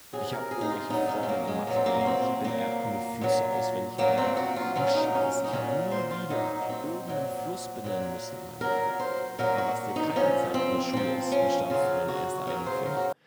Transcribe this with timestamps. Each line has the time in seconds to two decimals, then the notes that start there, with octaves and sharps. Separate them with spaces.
0.13 C3 F#3 G#4
0.32 A#4
0.51 G#4
0.61 D#4
0.71 F4
0.90 A#2 F#3 D#4
1.09 C#4
1.23 G#3
1.29 A#3
1.48 G#3
1.67 A#2 F#3 A#3
1.76 C4
1.86 A#3
2.01 C#4
2.06 C4
2.44 A#2 F#3 A#3
3.21 A#2 F#3
3.98 A#2 F#3 A#3
4.18 C4
4.37 F#4
4.56 F4
4.75 A#2 F#3 C#4
4.95 D#4
5.15 C#4
5.44 D#4
5.53 A#2 F#3 C#4
5.91 C5
6.11 F4
6.30 A#2 F#3 D#4
6.62 A#3
6.69 C4
7.07 A#2 F#3
7.84 A#2 F#3
8.61 A#2 F#3 A#4
9.00 C5
9.39 A#2 F#3 A#4
9.58 F#4
9.96 D#4
10.16 A#2 F3 C#4
10.54 C4
10.93 A#2 F3 C4
11.32 C#4
11.70 C#3 F#3 F4
12.08 F#4
12.47 C#3 F#3 A#4
12.66 C5
12.86 A#4
12.97 F#4